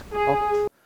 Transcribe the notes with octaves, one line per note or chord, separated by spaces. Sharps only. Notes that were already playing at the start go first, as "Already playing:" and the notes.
G#4